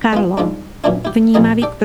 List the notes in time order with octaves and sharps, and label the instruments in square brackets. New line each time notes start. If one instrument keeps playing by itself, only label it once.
[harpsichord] G#3 B3 F4
G#2 F3 G3 D4
F#2 A#2 E3 C#4 D4 E4
E4 G4
A#1 F2 C#3 G#4 D#5 A#5
G4 A4 D5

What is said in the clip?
Karlo, vnímavý k